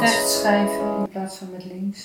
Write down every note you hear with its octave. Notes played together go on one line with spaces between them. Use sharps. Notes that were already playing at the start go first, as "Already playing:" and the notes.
Already playing: E3 G#3 C#4
E3
G#3 C#4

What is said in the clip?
rechts schrijven in plaats van met links.